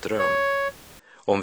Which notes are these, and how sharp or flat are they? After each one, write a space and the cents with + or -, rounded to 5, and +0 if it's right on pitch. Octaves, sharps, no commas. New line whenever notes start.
C#5 +5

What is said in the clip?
dröm om